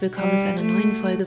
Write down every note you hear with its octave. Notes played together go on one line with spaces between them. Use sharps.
G3
A3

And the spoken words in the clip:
willkommen zu einer neuen Folge